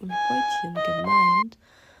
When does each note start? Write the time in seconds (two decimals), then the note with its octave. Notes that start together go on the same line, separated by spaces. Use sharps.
0.11 G#5
0.76 D#5
1.07 C6